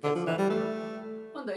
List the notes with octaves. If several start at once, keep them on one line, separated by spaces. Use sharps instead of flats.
D3
F3
E3
G3
A3